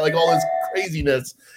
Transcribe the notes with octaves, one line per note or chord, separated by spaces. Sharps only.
D#5
E5
F#5